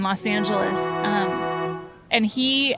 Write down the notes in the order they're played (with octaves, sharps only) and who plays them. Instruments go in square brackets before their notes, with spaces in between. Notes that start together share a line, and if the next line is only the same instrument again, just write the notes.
[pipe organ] E3 F#4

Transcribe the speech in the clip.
Los Angeles. Um, and he